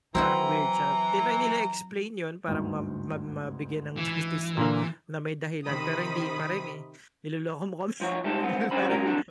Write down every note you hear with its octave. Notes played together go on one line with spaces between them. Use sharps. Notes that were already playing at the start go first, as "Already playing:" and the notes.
E3 F#3 C4 E4 F#4 A#5
G1 D2 G#2
E3
A#2 D3 A#3
C3 D#3 B5 D#6
B1 F3 C#5
C3 G3 G#3 D#4 A4
G#3 B3 C4
F#2 D#3 C4 C#4 C5 B5
G#3 C#4 F#4 A#4
C4 D4 F#4 A4